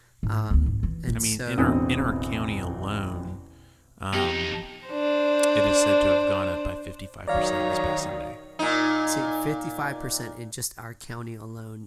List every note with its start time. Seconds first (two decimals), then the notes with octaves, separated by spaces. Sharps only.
0.23 G#2
0.51 D2 B3
0.66 G#2
0.83 E3
1.07 A1
1.58 A1 E2 B2 D3 C4 D#6
4.13 F2 B3 D#4 G4 G5
4.88 D4 C5
7.28 D#3 F#3 D#4 C#5 D5 F5 A#5
8.59 A#2 D#4